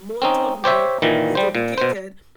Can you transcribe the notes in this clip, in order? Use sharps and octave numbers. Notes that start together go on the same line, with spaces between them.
C4 C#4 D#4
G4 C5 C#5 E5
A#2 D#3 E3
G3 C5
A#2
B2 C5